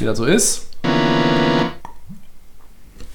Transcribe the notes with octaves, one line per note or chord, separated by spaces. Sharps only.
D3 E3 F3 A#3 B3 C#4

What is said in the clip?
wie das so ist.